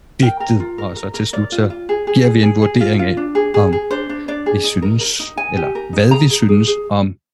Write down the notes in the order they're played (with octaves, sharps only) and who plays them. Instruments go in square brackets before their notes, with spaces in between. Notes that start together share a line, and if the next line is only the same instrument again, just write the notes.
[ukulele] A#4 G5
A#4
F4
A#4
A#4
A#4
A#4 D5
F4
F4
G#4
G#4
G#4
G#4
G#4
F4
F4
D4
G#4
G#4
G#4
D4 C5
D4
D4 D5
G#4
D#4
A#4
A#4
D#4
D#4 G#5
G4
A#4
D#4
G#4 A#5
G#4
G#4
G#4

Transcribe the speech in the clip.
digtet, og så til slut så giver vi en vurdering af, om vi synes, eller hvad vi synes om